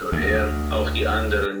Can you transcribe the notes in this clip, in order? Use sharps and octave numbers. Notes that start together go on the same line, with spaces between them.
D2